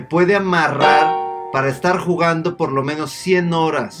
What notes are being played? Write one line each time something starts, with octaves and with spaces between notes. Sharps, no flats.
F#4 A#4 G5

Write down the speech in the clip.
puede amarrar para estar jugando por lo menos 100 horas?